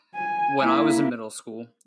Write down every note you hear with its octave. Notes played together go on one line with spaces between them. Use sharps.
G#5
A#3 E4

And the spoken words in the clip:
when I was in middle school,